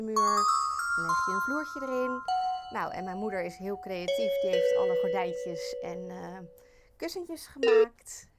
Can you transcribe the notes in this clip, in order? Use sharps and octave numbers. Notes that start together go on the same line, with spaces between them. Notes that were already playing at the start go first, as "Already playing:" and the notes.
C#6
D6
D#6
E6
F6
C6
F#5
C#5
B4
A#4
A4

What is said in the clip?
muur. Leg je een vloertje erin. Nou, en mijn moeder is heel creatief. Die heeft alle gordijntjes en eh, kussentjes gemaakt.